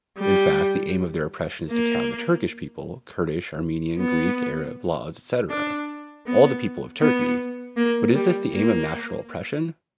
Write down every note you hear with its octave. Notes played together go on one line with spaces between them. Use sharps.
G3
A#3
B3
D4
B3
B3
A#3
G3
A#3